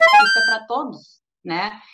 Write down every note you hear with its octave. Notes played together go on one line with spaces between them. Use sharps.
E5
C6
G#5
F6
G6